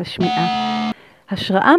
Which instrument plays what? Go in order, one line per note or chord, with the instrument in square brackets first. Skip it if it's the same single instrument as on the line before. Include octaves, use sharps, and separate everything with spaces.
[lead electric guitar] A3 F#5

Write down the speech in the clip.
השמיעה. השראה